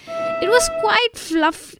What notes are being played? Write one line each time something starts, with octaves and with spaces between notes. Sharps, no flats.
E5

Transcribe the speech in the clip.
It was quite fluff.